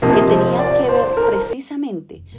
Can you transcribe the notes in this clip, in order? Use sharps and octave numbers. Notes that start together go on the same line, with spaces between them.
C3 F3 A#3 D#5
C5
D5
C5
A#4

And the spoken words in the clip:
que tenía que ver precisamente